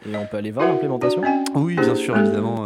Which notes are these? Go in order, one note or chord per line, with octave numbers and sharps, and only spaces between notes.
D#5
E4 F#4 A#4 B4 E5 F#5
D4 F#4 D5
C4 C#4 D#5 G5 G#5
A#3 D4 E4 G4 G#4 C5
G#3 A#3 C4 G4 A4